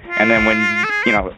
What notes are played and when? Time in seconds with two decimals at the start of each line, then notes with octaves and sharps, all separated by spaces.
0.08 F4
0.84 A4
0.90 G#4
1.03 C5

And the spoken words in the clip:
And then when you know